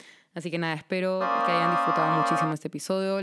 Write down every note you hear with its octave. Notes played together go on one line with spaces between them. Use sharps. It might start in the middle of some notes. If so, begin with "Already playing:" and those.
A#3 C#4 A#4 C5 D5 D#6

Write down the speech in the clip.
Así que nada, espero que hayan disfrutado muchísimo este episodio.